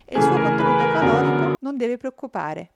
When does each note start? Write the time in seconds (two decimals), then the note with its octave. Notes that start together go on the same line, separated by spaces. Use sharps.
0.15 C#3 E3 A3 G#4
0.37 A#4
0.59 B4
0.80 A#4
1.02 F#2 D3 F#3 B3 A#4